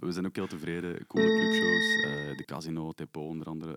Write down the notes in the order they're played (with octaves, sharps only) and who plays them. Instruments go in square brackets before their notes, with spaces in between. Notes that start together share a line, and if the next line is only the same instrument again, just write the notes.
[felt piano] A3 [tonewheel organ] A#6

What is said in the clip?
We zijn ook heel tevreden. Coole clubshows, eh, de Casino, Tepo onder andere.